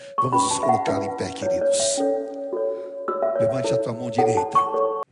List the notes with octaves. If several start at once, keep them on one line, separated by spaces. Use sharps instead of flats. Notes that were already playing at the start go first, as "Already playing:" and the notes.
Already playing: C#5
C#6
C#4 F#4 B4 B5
A5
E5
F#5
C#4 E4 B4 E5
E4 C#5
C#5
E5
C#4 A4 C#5
F#4 A4 C#5
F#4 C#5 E6
E5
C#5
E5
E4 A4 C#5
E4 A4 C#5 F#5
A5
C#6
E4 A4 C#5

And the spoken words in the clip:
Vamos nos colocar em pé, queridos. Levante a tua mão direita